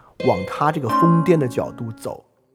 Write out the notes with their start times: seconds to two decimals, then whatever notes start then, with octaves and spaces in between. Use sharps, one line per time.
0.20 B4 C5 D#5
0.89 A3 C#4 D#4 D5 C6